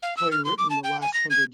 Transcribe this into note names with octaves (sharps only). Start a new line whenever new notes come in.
F5
E6
F6
C6
D6
A5
G5
G#5
A#6
G#6